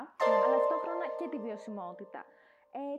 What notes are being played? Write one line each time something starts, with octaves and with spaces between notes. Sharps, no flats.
A#4 C5 D5 D#5 A5 C6